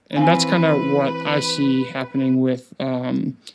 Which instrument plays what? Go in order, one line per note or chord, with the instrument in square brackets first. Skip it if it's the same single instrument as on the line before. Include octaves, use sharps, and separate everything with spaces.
[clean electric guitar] E3 C4 [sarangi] B4 [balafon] F5 G#5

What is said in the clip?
And that's kind of what I see happening with um,